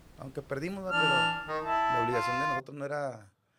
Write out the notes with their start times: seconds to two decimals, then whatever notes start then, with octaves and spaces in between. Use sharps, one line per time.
0.90 E3 D4 F6
1.48 D#3
1.61 E4 A5
2.13 F4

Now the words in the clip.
Aunque perdimos, ¿no? pero la obligación de nosotros no era